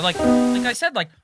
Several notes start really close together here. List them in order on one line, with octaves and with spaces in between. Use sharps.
G4 D#4 B3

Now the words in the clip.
Like like I said, like